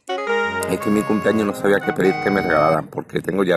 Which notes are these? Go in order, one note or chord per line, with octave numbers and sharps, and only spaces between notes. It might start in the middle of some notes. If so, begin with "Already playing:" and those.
C#4 F#4
G#4
G#3 A#4
F#2
G#3
C#3 C#5
G#3
F#2
G#3
C4
D#3
D#3 F#5
D#3 F#5
G#3
D#2
D#4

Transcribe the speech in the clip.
es que en mi cumpleaños no sabía qué pedir que me regalaran, porque tengo ya